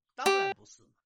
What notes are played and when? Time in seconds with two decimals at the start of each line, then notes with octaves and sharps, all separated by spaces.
0.26 G4